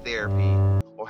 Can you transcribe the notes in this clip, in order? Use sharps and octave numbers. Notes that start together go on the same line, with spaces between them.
G2